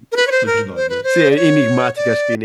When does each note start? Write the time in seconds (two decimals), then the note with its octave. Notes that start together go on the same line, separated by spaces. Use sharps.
0.12 A#4
0.16 B4
0.27 C#5
0.31 C5
0.46 A#4
0.76 C5
0.89 B4
1.04 C5
1.31 D5
1.36 C#5
1.96 D5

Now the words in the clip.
de todos nós, não é? Sim, é enigmático, acho que ainda